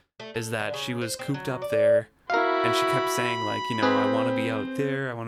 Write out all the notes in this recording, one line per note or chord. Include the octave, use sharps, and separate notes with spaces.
A3
A4
D3
C#3
C5
C4
F#3
D5
E4 F#4 A#4 F5 B5
C4 G#4 B4 C5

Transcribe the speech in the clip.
Is that she was cooped up there and she kept saying, like, you know, I want to be out there, I want